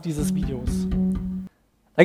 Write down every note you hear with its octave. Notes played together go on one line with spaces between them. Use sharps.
F#3
A3
F#3
F#3
F#3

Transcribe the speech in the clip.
dieses Videos. Da